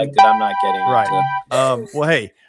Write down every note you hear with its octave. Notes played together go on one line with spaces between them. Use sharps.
G5 B5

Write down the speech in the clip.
I'm not getting right. Um, well, hey,